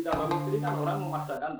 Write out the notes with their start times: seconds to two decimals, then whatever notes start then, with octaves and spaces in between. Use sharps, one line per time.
0.12 D3 E3
0.31 F3
0.67 F3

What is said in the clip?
tambah misteri kan orang memaksakan